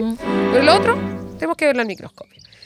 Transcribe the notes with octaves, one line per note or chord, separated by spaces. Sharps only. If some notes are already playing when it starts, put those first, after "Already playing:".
G2 F#3 G3 B3 C#4 E4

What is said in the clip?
Mm. Pero lo otro tenemos que verlo al microscopio.